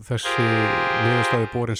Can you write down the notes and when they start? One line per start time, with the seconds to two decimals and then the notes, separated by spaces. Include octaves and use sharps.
0.24 F4 G4 G#4 A#4 C5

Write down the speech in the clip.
þessi niðurstaði borin